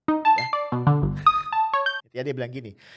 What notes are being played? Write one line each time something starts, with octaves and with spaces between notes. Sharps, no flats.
D#4
A5
C7
D5
B2
D3
G1
D#6
A5
C#5
G6